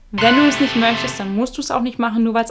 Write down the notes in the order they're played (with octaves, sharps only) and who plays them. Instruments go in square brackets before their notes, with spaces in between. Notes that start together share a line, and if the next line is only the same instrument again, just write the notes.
[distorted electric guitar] C3 A3 [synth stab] C6 F#6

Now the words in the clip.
Wenn du es nicht möchtest, dann musst du es auch nicht machen, nur weil es